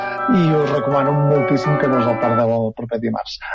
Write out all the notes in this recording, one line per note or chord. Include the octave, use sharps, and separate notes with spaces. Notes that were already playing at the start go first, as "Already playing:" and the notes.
Already playing: B2 G3 G5
E5
B2 G3 D5
C#5
C#5
A4
C#3 G3 A4
F#4
C#3 G3 D4
E4
C#3 A4